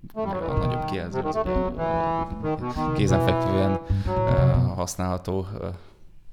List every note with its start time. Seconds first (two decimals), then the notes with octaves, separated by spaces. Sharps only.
0.16 A3
0.24 G3
0.31 F#3
0.40 E3
0.47 C3 D#3
0.57 A2
0.63 B2
0.80 G3
1.13 C3
1.24 D#3
1.34 A3
1.45 F#3 D#4
1.56 C4
1.67 B3
1.77 E3 A3
1.94 D#3
2.10 F#3
2.21 G3
2.32 A3
2.43 D#3 D#4
2.60 B2
2.75 D#3 B3
2.86 C3
2.98 C3
3.08 B2 E3
3.90 G2
4.06 G2 F#3
4.16 A2
4.28 B2
4.38 C3
4.54 B2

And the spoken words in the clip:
meg a nagyobb kijelző az ugye kézenfekvően használható